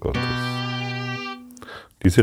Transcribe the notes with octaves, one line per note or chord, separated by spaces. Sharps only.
B2 G4